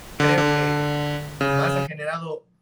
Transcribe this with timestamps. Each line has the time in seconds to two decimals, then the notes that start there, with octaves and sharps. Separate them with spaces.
0.20 D3
0.38 D3
1.41 C#3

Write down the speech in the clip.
creo que más ha generado